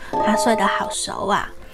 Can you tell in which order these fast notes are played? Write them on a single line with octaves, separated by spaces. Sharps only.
A5 G#5 D#5